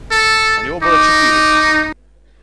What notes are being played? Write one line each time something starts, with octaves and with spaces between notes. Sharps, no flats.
A4
D#4 D6